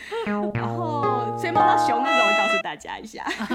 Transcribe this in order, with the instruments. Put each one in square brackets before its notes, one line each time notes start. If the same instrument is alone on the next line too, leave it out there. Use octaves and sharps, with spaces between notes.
[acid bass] G#3
A#2
[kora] G#4
[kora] D#4 F4 [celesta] G#5
[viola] E5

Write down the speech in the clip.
然后，所以梦到熊的时候，我会告诉大家一下。